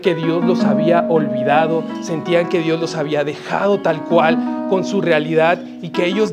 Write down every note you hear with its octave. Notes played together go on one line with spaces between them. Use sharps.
B4
C#4
A#3
G#3
G#3
C#4
E4
F#4
F#4
E4
C#4
C#4
C#4
D#4
C#4
A#3
B3
D#4
E4
C#4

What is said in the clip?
que Dios los había olvidado, sentían que Dios los había dejado tal cual con su realidad y que ellos